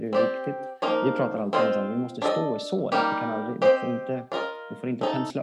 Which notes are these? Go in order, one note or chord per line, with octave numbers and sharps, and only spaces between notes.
C4 G4 D5
F3 A#3 D#4 A#4
C4 F4 C5 D#5
D4 A4 D#5
G3 A#3 D#4 G4
C4 G4 C5 D#5
D4 F4 A#4 D#5
A3 D#4 A4